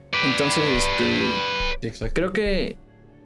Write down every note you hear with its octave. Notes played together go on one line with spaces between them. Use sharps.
B4 D5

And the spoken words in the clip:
Entonces, este. Exacto. Creo que